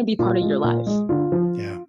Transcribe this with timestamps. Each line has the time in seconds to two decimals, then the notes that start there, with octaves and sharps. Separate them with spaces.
0.19 A#2 F4
0.41 G#3
0.64 A#2
0.87 G#3
1.09 D3 F4
1.32 F3